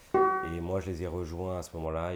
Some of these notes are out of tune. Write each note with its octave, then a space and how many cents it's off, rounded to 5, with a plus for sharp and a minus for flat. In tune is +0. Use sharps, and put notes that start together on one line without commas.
F#4 +40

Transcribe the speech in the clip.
Et moi, je les ai rejoints à ce moment-là.